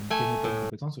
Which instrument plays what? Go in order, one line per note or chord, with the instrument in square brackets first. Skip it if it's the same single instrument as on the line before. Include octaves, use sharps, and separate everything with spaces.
[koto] A3 G#5
A2